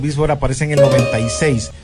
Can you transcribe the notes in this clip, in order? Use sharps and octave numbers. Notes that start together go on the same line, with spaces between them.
C#5
D5
C4
D#5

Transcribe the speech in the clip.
Biswar aparece en el 96.